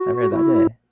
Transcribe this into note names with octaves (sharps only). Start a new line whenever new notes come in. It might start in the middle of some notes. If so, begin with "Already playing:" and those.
Already playing: F#4
E4